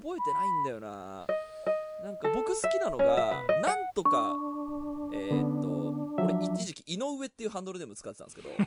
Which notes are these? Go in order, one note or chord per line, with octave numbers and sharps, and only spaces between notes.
B5
D#5
D#5
A4
E5
C#4
E5
B4
D#5
F#5
D4 C#6
D3 B3 C#4
F3 F#3 E5